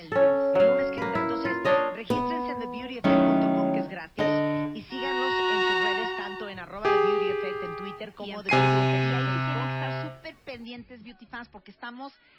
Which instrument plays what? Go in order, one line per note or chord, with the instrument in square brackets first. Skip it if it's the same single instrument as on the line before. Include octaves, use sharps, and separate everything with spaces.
[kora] C#4 A4
F#3 F5
A#3 B4
E4
F4
D4 C#5 D#5 F5
[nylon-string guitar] B3
D#3 F#3 A3 C#4 D#4 E4
D3 D#5
[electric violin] F#4 A#5
[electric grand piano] G4 G#4
C3 G#5 C7 D#7